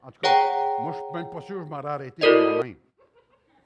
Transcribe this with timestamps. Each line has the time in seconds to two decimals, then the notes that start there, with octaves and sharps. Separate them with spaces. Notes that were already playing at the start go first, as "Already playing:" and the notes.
0.23 G#4 C#5 F#5 G5 A#5
2.21 E4 F#4 A4 A#4 D5 D#5